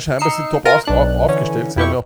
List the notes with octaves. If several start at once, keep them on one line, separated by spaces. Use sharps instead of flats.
D#4 E6 C7 C#7
F4 A#4 D#7
B1 D4 F#6
D3 E3 C#4
F2 E4 G4 C#6